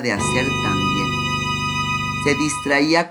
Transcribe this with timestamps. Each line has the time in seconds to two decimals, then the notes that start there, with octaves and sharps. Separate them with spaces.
0.17 G1 D2 B2 B5 D#6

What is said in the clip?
de hacer también. Se distraía